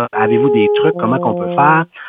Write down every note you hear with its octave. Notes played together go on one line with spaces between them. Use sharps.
G#4
F3